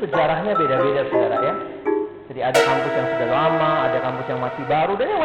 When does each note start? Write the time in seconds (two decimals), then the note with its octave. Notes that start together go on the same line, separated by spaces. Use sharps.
0.13 C5 E5 F#5 A5 C6 C#6
0.55 E6
0.76 C#4 F4 C5 E5 C6 D#6
1.12 E4 F#4 G4 D#5 A5 B5
1.34 C#4 D4 E6
1.86 D#4 F4 G4 G#4
2.54 E4 A#4 E5 F#5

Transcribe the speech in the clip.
sejarahnya beda-beda saudara ya. Jadi ada kampus yang sudah lama, ada kampus yang masih baru, dan yang